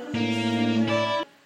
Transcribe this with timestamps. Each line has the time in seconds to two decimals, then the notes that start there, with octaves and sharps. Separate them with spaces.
0.14 A2 A#3
0.88 E4 D5